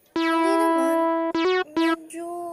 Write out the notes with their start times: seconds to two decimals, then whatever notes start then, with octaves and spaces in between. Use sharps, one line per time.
0.16 E4
1.35 E4
1.45 F#4
1.77 E4